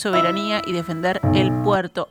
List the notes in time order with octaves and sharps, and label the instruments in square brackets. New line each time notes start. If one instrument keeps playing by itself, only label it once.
[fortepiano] E4 E5 [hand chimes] E6
[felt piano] B1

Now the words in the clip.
soberanía y defender el puerto,